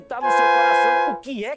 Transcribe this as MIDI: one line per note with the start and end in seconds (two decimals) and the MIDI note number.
0.24 1.18 65
0.24 1.18 71
0.24 1.18 72
0.24 1.18 80